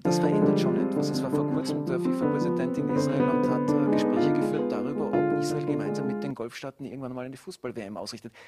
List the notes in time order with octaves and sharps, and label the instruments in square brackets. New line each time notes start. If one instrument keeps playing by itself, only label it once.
[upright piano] D3 [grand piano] F3
[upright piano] D3
[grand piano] G#3
[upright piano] D3 [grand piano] G3
[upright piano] F3
C4
D3
C4
D3
C4
D3
F3
C4
[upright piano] D3 [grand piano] B3
[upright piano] F3
C4
D3
[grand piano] B3
[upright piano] D3 [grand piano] C4
[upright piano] D3
[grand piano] B3
[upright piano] D3
[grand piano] B3
[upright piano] D3
[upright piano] D3 [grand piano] D4
[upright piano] G#3
[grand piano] D#4
[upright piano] B3
[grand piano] F4
[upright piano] D3
G#3
B3
B3
G#3
[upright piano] D3 [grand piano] F4
[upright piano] D3
D3
D3
G#3
G#3